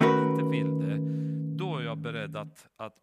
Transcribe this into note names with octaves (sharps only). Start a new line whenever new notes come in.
D#3 A3 C#4 F#4 A#4 B4